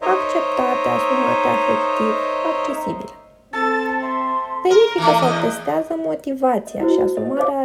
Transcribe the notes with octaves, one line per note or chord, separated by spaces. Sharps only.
D#4 A#4 C5 C#5 D#5 E5
C4 A4 A5 A6
E5 C6
A#4
E3 A3
E2 D#5
D#5
E4 F#4 C5
D#5
C5 C#5 F5 D6